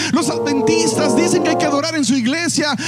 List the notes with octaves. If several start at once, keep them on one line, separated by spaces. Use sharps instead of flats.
A#2 A3 A#3 A#4
A3 A#3 A4
G#3 B3 C#4 D#4 F#4 A#4
D3 G3 C4 C#4 F4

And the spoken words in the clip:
Los adventistas dicen que hay que adorar en su iglesia.